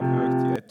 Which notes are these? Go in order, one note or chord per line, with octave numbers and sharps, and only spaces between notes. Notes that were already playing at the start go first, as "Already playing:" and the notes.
Already playing: C3 F3 A3
C3